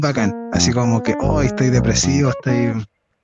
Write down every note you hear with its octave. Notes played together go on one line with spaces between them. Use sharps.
A#3
F2
B3
D4
G1
G#3
B1
F2
C#5
C#4